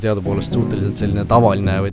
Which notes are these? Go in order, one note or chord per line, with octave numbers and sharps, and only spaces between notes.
D#1 A1 C3 E3
G#2 B2 D#3 F#3
D#1 E2 G#2 B2
G#2 B2 F3 G#3
F2 A2 C3 F#3